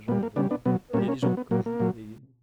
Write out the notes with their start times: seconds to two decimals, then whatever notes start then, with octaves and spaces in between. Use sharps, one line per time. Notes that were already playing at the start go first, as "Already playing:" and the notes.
0.08 A#2 B3
0.12 G3
0.23 A#3
0.36 C#3 G3 B3 D4
0.51 B3 D4
0.65 B2 F#3 B3
0.93 A#2 A#3 C#4
0.97 G3
1.08 A#3 C#4
1.22 B2 F#3 A#3 C#4
1.37 B3
1.51 A#2 F#3 A#3
1.66 A#3
1.80 A#2 F#3